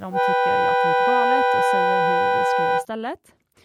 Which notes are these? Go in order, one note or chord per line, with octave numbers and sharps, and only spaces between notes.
B4 G5